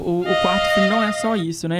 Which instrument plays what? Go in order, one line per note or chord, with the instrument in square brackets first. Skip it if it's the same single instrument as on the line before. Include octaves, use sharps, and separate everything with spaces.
[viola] D#5 F5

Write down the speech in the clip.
O, o quarto filme não é só isso, né?